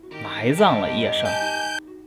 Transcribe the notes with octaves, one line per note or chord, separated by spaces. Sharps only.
D#3 G4 A#4
G2 D#5 A5
G#5 A5 G6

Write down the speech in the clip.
埋葬了叶生。